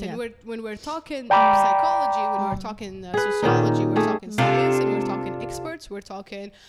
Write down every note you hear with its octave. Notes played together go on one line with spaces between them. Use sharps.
D5 G5 A#5 B5 D6
G#4 B4
A#2 D#3 C#4 D#4
A3 G4 G#4
C3 D4 F4 A4